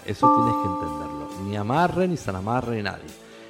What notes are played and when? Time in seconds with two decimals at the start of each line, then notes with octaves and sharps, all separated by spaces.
0.22 D4 C5 A5 D6